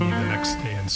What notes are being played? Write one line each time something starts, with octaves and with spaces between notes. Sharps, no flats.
F3
A#3
D4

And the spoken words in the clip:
me the next day and